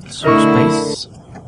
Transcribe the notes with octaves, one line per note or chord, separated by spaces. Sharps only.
D3 A3 E4 A#4 D#5 C#6